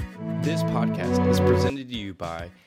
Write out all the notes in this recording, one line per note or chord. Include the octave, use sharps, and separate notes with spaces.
A2 E3 A3 E4
F#2 D3 F#3 B3